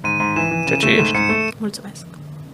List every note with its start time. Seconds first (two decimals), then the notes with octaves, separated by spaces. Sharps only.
0.04 G#2 D#7
0.20 G#2
0.36 E3 E7
0.51 E3
0.67 C#3 E7
0.83 A3 E7
0.98 G#2 E7
1.14 G#2 C#7
1.29 A3